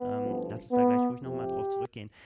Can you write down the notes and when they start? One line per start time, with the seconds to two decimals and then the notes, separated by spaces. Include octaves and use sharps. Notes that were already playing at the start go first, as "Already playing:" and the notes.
Already playing: B3
0.21 A1 G2 F3
0.72 B3
1.24 F2 C3 F3 G4